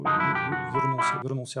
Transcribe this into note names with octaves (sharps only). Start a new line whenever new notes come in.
F#2 D3 F3 D#4
E4
G4
F#4
E4
B2 G3 E4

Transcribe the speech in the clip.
вернулся, вернулся